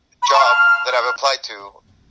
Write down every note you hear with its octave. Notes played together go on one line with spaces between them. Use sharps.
B5
C#6
A5
F5
F6